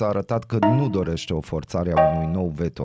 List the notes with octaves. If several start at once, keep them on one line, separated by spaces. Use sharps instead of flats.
D#4 E5 A#5
C#5 D#5 G5 C#6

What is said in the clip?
a arătat că nu dorește o forțare a unui nou veto